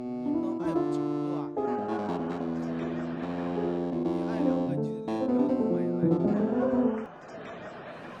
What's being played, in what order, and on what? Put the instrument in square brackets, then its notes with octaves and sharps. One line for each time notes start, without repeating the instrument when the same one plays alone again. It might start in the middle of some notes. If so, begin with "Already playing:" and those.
Already playing: [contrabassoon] B2
[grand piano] D4
E4
[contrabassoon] F3
[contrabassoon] E3 [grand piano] E4
[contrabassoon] D3 [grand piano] F4
[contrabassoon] C3 [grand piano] G#4
[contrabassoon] B2
G#2
A2
G#2
F2
E2
F2
E2
[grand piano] F4
[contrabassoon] E2
F2
[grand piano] G#4
F4
[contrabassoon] E2 [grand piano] F4
[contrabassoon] F2 [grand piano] E4
[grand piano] D4
C4
C4
D3
A3
[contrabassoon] A2
[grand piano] C4
[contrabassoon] B2 [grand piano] B3
[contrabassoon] C3 [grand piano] D4
[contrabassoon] B2 [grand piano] C4
[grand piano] A3
F3
E3
[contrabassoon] D3 [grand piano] F3
[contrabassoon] C3
[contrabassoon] B2 [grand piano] G#3
[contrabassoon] C3 [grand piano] A3
[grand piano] B3
C4
B3
A3